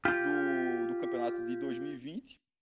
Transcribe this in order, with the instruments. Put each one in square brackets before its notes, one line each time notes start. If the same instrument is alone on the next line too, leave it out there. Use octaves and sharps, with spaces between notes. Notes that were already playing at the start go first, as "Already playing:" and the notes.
[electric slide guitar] F4 G4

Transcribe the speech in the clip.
do, do campeonato de 2020